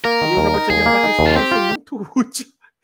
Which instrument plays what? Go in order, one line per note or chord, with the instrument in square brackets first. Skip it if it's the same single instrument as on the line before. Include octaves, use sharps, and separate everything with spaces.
[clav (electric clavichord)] A#3 [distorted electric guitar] A#4
[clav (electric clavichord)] D#3
D#2
D#4
[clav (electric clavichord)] D#2 [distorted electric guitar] G#4
[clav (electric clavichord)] A#3
D#4
D#2
[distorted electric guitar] F4
[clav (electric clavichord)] C4 [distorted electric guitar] G4
[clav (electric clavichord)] F4